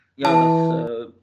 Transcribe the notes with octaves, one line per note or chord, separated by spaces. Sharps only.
E3 A5